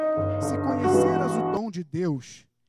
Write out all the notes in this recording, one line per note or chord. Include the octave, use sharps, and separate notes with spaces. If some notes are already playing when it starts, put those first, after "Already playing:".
Already playing: D#4
G1
G2 D3
G2
F#4
E3 G#3 B3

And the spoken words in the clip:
Se conheceras o dom de Deus,